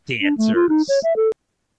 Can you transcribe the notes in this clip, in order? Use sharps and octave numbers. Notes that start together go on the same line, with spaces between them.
D4
A3
F4
D#4
C#5
E5
A4